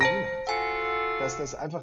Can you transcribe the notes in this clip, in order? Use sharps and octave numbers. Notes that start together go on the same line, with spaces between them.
C5 A5 A#5 A#6 D7
F4 F#4 A4 F#5 G#5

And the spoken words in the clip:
in Wien heißt. Dass das einfach